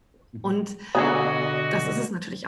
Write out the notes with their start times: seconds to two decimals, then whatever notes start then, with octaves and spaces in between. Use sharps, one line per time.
0.95 B2 D3 B3 F#4 G#4 A4 D5 D#5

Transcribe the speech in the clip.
Mhm. Und das ist es natürlich